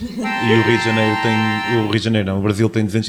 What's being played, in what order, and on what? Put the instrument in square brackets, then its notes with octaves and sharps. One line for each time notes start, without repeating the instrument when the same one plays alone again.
[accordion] G5 A5 A#5 C6 E6